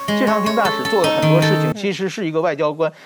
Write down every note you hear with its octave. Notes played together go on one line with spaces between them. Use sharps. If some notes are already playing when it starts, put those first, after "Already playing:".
Already playing: C#5
G#3
C#5
C#5
A4
A4
D#4
D#3
A4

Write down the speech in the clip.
谢长廷大使做的很多事情，其实是一个外交官。